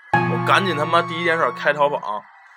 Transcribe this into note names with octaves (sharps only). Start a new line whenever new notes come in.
B2 F3 G#5 C#6